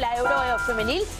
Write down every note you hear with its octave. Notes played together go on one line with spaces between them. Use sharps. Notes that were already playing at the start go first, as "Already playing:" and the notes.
F5 G5 B5